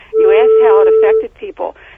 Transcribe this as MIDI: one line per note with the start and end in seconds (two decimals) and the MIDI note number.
0.14 1.18 69